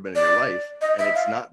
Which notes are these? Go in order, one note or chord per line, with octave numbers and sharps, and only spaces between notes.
D5
D#5
E5
F5